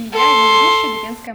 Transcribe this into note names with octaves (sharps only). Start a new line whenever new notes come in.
A4 C6